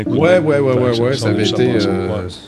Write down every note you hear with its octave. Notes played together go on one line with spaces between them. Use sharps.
F#3 D4 E4
A2
A2
A2
A2
A2
A2
A2
F#3 D#4 F4
A2 E4 F#4
F#3 E4 F#4
F#3 D4 E4
F#4
A2 F4 G4